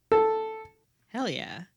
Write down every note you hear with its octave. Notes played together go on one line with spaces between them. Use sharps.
A4